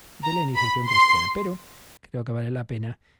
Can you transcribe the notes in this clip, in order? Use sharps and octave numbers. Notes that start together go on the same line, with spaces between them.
A#5
B5
C6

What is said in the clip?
de la iniciación cristiana, pero creo que vale la pena,